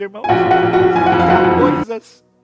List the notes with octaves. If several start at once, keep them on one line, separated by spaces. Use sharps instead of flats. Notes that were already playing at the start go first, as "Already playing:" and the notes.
G#5
A#1 F#4 F#5
A#1
F#4 F#5
A#1
F#4 F#5
A#1
F#1 G#5
F#5
F2
F5
F#1 F#4 F#5
F2
D3